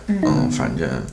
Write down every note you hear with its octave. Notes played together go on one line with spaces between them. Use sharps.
D#4
D3
B3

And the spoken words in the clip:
嗯反正